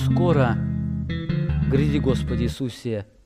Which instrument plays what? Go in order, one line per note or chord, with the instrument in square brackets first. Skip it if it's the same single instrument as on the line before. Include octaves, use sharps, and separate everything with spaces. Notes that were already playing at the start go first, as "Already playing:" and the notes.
Already playing: [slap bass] E2 C3
A3 C4
E3 G#3
E3
D3 F3
D2 D3
E3 G#3
F3 A3
E3 G#3
E3 G#3
D3 F3